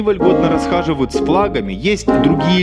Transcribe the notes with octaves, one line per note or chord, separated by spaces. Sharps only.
D#3 G#3 A#3 C4 C#4 D#4 A#4
G3 C#4 F4 G#4
G3 G#3 C4 C#4 F4 G#4
C4 D#4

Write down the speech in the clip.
вольготно расхаживают с флагами, есть другие